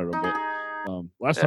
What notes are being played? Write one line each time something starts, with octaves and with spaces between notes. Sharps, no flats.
D#4
G#4
G#4